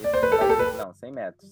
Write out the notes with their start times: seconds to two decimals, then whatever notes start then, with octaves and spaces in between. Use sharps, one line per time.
0.04 D5
0.14 C5
0.23 B4
0.32 A4
0.41 G4
0.49 A4
0.59 B4